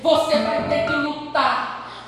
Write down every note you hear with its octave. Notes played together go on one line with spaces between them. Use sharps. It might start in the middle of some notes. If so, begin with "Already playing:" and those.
D#6
A3
E5
F#1
E5
F6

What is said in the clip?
você vai ter que lutar.